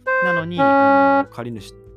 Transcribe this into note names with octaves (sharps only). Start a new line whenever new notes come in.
C5
C#4